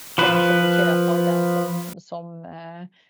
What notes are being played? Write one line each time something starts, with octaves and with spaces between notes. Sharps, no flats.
F3 B4